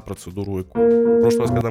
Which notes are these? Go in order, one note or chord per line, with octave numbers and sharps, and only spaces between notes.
A#3
A#3
B1